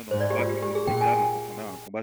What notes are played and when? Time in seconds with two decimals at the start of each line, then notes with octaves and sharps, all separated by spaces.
0.11 G#2 C5
0.21 D5
0.30 G4
0.39 F4
0.49 G4
0.62 G4
0.75 G#4
0.87 A#2 G5
1.01 G#5